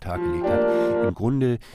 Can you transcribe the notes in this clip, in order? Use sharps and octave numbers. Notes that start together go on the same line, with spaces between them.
F3
A#3 D4 G4
F3
A#3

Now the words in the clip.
Tag gelegt hat, im Grunde